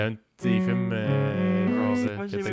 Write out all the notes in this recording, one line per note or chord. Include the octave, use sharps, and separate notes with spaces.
F#3
C#3
F#3
B3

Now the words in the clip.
un de tes films, euh, Ouais, genre, c'est- euh,